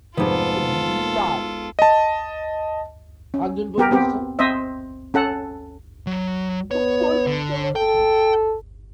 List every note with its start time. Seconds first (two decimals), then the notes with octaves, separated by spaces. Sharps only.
0.17 F1 G#2 B3 F4 A4
1.79 D#5 A5
3.34 C#4
3.78 B3 G4 A#4
3.91 B3 C4 G4
4.39 C4 C5 D#5 E5
5.14 C#4 A4 F#5
6.07 F#3
6.71 B3 C#5
7.27 D3
7.76 A4 G5